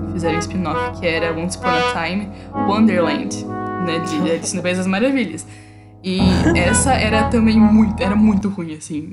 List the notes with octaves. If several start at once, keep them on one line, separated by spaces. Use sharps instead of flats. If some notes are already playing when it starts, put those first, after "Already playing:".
Already playing: G#1 F#2 E3
G#4
B3
G#3
B3
G#2 G#3 B3 C#4
E4
F#4
F#1 E2 B2
B4
C#4
G#3
B3